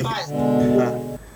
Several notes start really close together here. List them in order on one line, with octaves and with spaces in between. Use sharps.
D3 B2 G#3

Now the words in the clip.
Rapaz,